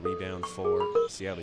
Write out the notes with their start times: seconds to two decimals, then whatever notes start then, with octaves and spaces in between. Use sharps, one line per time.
0.05 A4
0.43 C#6
0.65 G#4
0.80 B5
0.95 A#4